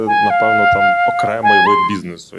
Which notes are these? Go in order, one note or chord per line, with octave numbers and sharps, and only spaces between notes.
G#5
F5
G#5
C6